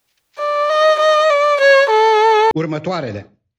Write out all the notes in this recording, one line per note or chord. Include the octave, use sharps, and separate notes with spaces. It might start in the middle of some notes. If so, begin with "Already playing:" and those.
D5
D#5
D#5
D5
C#5
A4